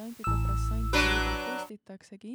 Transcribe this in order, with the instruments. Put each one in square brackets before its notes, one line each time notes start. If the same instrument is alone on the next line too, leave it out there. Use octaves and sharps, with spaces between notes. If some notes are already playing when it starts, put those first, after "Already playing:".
[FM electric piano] A1 E6
[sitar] F#3 D4 B4